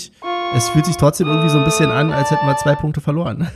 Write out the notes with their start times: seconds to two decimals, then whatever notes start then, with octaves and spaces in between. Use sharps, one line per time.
0.24 F4 C#6
1.24 A3 D#6
2.11 D5 A5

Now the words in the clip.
sich, es fühlt sich trotzdem irgendwie so ein bisschen an, als hätten wir zwei Punkte verloren.